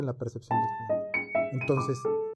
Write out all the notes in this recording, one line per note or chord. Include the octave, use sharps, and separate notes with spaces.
A5
D#5
C#7
E5
D#7
D6
A4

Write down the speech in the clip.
en la percepción del cliente. Entonces,